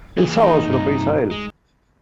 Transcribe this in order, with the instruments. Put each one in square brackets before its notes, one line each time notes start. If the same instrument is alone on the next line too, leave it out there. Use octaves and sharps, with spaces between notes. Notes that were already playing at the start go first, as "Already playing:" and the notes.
[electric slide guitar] E3 A#3 G#4
[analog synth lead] D#4
[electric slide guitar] G2 C3
G#3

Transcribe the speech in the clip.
El sábado se lo pedís a él.